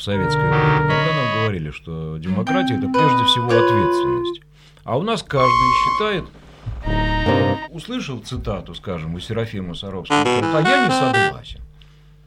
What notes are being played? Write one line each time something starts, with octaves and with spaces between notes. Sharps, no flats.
B1 D3 A#4
D#3 F#3 G4
C#5 D#5 B5
F#3
C4 G5
B4 D#5
F4 B4 C#5 D6
C6 C#6
D1 D#4 A#5
G2 C3 A#3
D3
B2
E3
F#4
C4
G4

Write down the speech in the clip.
советское время, тогда нам говорили, что демократия– это прежде всего ответственность. А у нас каждый считает, вот услышал цитату, скажем, у Серафима Саровского, и скажет, а я не согласен.